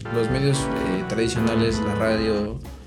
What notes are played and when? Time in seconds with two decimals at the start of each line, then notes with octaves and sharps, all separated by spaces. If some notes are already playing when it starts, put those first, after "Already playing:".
0.05 G3 F4 A4
0.53 E3 G3 A#3 C#4 B4
1.01 F#4
1.36 A2 F3 G#3 A3 B3
1.73 G#2 A3 B4
2.06 F3 G#3 C4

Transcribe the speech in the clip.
Los medios eh, tradicionales, la radio,